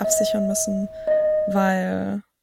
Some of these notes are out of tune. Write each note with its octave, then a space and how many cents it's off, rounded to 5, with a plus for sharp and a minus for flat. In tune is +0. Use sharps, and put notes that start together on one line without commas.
D#5 +45
D#5 -15